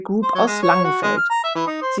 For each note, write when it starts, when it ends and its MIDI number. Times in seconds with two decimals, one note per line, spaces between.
0.23 0.31 72
0.35 0.46 54
0.47 0.62 56
0.63 0.80 73
0.84 0.99 66
1.03 1.13 56
1.17 1.29 89
1.30 1.42 82
1.44 1.51 76
1.55 1.67 52
1.67 1.79 63
1.82 1.96 72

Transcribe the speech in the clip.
Group aus Langenfeld. Sie